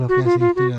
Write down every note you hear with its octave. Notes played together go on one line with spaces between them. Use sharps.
F#4
F4
F4
F#4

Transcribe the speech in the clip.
los que hacen historia